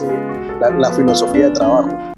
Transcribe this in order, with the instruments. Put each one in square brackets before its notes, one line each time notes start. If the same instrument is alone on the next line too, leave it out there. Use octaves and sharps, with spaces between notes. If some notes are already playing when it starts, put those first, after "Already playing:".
Already playing: [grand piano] C#3 B3 F4
G#3
F#4
A4
F3
B3
[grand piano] A3 [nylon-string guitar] F4
[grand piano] C#4
[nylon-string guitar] D4
[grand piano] D3
[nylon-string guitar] C#4
[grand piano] F3
F4